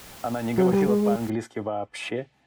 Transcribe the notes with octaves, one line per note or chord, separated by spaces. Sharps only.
F#3
G3
G#3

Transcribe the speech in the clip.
Она не говорила по-английски вообще.